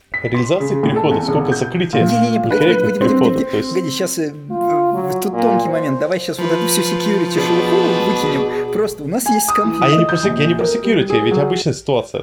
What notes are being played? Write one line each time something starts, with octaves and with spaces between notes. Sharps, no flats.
B6
C6
C#3
A2
A4
E2
E1
G6
A#2
B4
C4
F4
F#3
A#2
C5
F3 B4
B2 D4 G#4 B4
G#5
D#6
E3
D#5
G6
A#1
A#4
G3
G#4
F#3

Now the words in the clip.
реализации переходов, сколько закрытия Не-не-не, погоди, погоди, погоди, погоди, переходов. погоди, То есть- погоди, сейчас э, тут тонкий момент. Давай сейчас вот эту всю security шелуху выкинем. Просто у нас есть компьютер. А я не про, я не про security, ведь обычная ситуация.